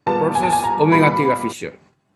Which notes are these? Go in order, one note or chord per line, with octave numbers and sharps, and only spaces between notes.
A#2 G3 B3 A5
G#5
A5
G#5
A#5
A#2 G3 B3 B5